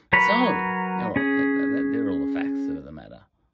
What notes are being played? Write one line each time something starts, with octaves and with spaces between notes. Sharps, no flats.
F#3 A#4 B4 C#5 B5
C#4 G#4